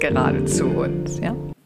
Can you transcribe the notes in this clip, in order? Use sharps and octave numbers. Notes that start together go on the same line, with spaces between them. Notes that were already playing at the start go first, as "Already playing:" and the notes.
Already playing: A#4
F2 D3 G3 A#3
D3 F3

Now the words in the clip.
gerade zu uns, ja?